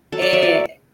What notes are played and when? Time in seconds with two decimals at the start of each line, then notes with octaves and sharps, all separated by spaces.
0.12 F#3 A4
0.22 D5
0.33 F#3 E5
0.43 D5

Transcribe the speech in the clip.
É,